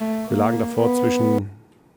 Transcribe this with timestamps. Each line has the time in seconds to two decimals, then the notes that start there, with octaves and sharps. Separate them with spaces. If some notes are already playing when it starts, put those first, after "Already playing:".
Already playing: A3
0.32 A#3
0.80 B3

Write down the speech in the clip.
Wir lagen davor zwischen